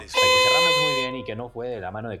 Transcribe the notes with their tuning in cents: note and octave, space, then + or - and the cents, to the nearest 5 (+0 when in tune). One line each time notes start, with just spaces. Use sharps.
C5 -45